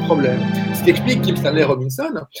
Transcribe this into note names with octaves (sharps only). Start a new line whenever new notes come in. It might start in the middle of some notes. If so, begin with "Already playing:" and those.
Already playing: A2 E3 G3 G5
A5
F#2 C#3 F3 G#3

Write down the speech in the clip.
problème. Ce qui explique Kim Stanley Robinson,